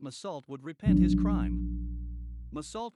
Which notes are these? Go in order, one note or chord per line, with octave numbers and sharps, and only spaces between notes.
A#1 F#3 D4